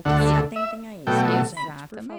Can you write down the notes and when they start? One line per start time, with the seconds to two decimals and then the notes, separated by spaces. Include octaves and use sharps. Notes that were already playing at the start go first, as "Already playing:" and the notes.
0.05 D2 D3 A3 F#5
0.56 E5
1.07 B2 F#3 A3 G5
1.57 B5